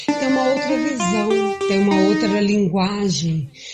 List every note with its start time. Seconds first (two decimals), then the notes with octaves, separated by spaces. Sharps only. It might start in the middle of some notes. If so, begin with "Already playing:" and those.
0.08 D4
0.57 D4
0.69 D#4
1.00 F4
1.30 G4
1.61 G4
1.91 D#4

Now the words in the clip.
tem uma outra visão, tem uma outra linguagem.